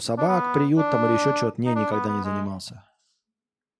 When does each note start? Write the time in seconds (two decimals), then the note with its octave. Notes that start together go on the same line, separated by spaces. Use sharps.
0.18 D4
0.29 B3
0.78 D4
1.66 D#4
1.76 D4
1.92 B3
2.08 B3
2.25 G#3